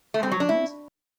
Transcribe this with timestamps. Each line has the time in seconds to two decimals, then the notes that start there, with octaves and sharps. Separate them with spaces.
0.14 A3
0.23 C4
0.31 F#3
0.40 D4
0.49 E4